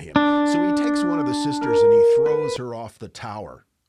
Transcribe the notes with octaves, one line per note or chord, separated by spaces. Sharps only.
D4
A#4
B4